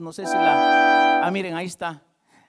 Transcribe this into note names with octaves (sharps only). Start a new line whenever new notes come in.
B3 D4 E4 G5